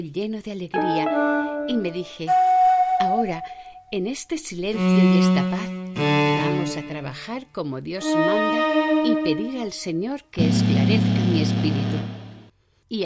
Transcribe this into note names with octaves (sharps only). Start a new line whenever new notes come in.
D#4 A4 G#5
D4 E5
F#5
F#3
D3
D#4 D#5
A2 F#3 A3 B3